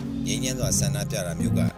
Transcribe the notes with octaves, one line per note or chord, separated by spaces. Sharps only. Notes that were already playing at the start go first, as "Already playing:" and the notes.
Already playing: C#3 F3 A#3 C#4
C#3 E3 G3
A2 F3 A#3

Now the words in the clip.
ငင်းညမ်းစွာဆန္ဒပြတာမျိုးက